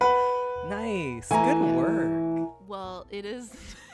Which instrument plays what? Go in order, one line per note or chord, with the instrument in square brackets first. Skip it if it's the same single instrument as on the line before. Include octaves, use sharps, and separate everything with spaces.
[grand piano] B4 F#5
[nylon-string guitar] E3 A3 [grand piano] G#5 A#5